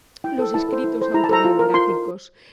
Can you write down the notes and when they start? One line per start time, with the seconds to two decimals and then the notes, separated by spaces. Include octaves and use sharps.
0.24 E4 G5
0.39 A4 C5
0.54 E4 A5
0.69 A4 C5
0.84 E4
0.99 A4 C5
1.14 E4 A#5
1.24 A5
1.29 A4 C5 A#5
1.45 F4
1.59 A#4
1.74 F4 C6
1.90 A#4